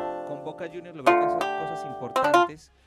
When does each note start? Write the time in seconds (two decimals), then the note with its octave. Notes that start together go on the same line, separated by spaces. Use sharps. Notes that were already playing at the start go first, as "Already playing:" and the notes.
Already playing: C3 F3 A3 D4
1.06 D3 A3 F4
1.41 G4
2.16 C4
2.24 D4
2.34 F4